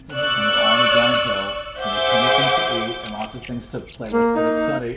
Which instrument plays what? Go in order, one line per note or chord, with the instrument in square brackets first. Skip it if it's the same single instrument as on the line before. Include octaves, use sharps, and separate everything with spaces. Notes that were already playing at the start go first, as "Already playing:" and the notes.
[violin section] D5 C#6 E6 F#6
G#4 C5 E5 F#5 D6 G6
[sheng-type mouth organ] A#3
D#4